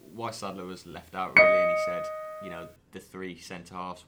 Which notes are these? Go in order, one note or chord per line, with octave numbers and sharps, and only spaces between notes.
D#5 C#7